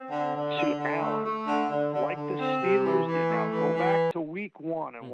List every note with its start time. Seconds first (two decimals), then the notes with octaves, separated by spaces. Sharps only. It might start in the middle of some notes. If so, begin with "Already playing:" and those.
Already playing: C4
0.11 D3
0.34 D3
0.56 D3
0.79 D3
1.01 A3
1.25 A3
1.47 D3
1.70 D3
1.93 D3
2.15 D3
2.38 C4
2.61 C3
2.84 E3
3.07 E3
3.30 A3
3.51 E3
3.75 E3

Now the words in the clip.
to Allen like the Steelers did now. Go back to week one and mm-hmm.